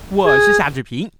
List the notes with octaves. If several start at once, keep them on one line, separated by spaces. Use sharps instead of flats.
G#4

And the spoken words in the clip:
我是夏志平。